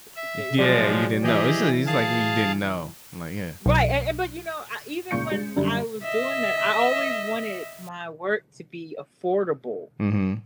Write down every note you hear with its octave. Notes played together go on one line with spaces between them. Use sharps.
E5
B2 F3 F#3 G#3 D5
E3 G4 G#4 D#5 E5
G#4 F5 A5
B1
C#2 A#2 C#6 G6 C#7
G#3
F#2 D3 G3
D#5 E5